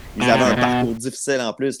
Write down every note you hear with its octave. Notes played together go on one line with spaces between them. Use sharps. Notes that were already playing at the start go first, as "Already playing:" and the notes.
B2
C3
G#2
B2